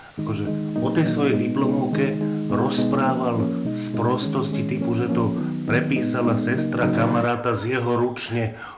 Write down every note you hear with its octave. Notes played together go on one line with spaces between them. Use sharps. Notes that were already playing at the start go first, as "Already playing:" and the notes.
D#3 G#3 D#4
D#3 G#3 D#4
A#2 F#3 A#3 D#4
A#2 F#3 A#3 D#4
B2 G#3 B3 D#4
B2 G#3 B3 D#4
D#3 G#3 D#4
D#3 G#3 D#4
B2 G#3 B3 D#4
B2 G#3 B3 D#4
F3 A#3 C#4
F3 A#3 C#4
B2 G#3 D#4
B2 G#3 D#4
D#3 G#3 C#4
D#3 G#3 C#4
F3 A#3 C#4
F3 A#3 C#4
D#3 F#3 B3 D#4
D#3 F#3 B3 D#4
A#2 G#3 B3 D#4
A#2 G#3 B3 D#4
C#3 F#3 A#3 D#4
C#3 F#3 A#3 D#4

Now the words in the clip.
Akože o tej svojej diplomovke rozprával z prostosti typu, že to prepísala sestra kamaráta z jeho ručne